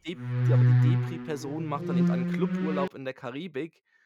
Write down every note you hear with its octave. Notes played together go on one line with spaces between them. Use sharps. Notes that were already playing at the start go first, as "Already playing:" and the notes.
B2
B2
D#3
F3
F#3